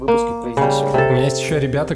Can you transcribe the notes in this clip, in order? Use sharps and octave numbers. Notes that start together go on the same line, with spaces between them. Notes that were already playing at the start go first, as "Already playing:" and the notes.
A#3
C#3 G3
C3 A4